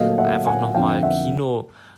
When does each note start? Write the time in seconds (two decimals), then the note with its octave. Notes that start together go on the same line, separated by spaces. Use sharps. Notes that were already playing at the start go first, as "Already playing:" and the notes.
Already playing: A#2 F#3 A3 D#5 F5
0.18 E5 F#5
0.47 F#5 G#5
0.74 F2 D3 F3 F5 G5
1.03 E5 F#5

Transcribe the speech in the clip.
einfach nochmal Kino